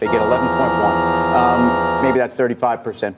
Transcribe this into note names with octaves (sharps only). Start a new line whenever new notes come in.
E2 E3 F3 A#5 F6